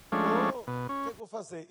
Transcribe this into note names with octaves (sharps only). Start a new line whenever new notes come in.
F3 G#3 A3 C#4 D4
B2
C#4